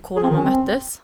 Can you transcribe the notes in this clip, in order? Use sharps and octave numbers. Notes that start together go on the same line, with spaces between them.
G#4
C4
D#3
C#4
C4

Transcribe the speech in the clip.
hvordan vi møttes.